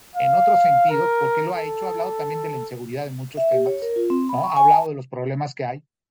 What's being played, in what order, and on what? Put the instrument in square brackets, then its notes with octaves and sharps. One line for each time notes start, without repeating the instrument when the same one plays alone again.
[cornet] F5
A#4
A4
[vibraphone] E5
G4
C#5
A#4
F4
C4
B5
C#6
G#5
A5